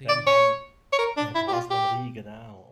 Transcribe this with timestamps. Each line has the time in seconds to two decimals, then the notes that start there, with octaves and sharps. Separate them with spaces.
0.09 D5
0.27 C#5
0.93 C#5
0.99 A#4
1.17 D4
1.35 E4
1.48 G4
1.53 F4
1.70 G4